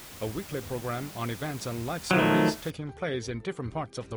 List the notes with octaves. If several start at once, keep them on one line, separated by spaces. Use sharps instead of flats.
D#3 F3 F#3 A3